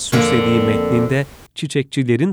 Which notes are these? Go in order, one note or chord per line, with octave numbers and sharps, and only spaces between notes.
F2 D3 A#3